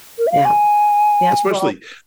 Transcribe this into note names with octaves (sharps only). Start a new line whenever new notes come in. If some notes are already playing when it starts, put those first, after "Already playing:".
A#4
E5
F5
G#5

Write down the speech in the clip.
Yeah. Yeah. Especially well,